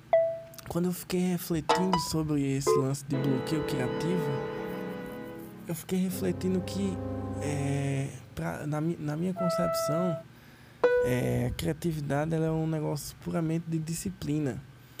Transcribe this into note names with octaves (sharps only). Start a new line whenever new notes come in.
E5
D#3 E4 A5
B5
F#4 A4
D3 F#3 G#3 A3 C4 E4 A4 B4
C#2 G2 C#3 C4
E5
B4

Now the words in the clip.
quando eu fiquei refletindo sobre esse lance de bloqueio criativo, eu fiquei refletindo que, é, pra, na, na minha concepção, é, a criatividade é um negócio puramente de disciplina.